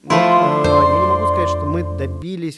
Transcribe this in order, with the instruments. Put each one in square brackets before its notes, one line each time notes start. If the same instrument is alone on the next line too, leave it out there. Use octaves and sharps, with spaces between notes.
[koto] F3 A3 E4 [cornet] F4 [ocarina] C6
[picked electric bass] F2 D4 [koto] C5 [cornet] D5